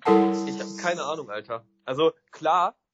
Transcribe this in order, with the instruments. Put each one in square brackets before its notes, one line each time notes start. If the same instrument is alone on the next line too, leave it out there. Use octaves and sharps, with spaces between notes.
[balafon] G3 E4 A4 A#4 F#5 A5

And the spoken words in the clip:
Ich habe keine Ahnung, Alter. Also klar,